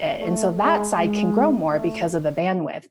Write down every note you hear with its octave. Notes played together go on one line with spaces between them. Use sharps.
A3
G#3
G#3
A3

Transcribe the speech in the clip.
And so that side can grow more because of the bandwidth.